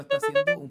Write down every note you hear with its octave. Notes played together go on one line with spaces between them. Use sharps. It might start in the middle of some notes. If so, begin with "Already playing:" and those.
C#5
A4
C#5
D5